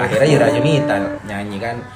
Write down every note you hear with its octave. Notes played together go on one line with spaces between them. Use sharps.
C#3 F#3 A3 D4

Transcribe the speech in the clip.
Akhirnya Yura Junita nyanyi kan